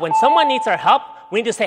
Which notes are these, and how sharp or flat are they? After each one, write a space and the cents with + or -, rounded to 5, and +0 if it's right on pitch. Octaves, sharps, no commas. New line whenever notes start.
A5 +0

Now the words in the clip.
When someone needs our help, we need to say,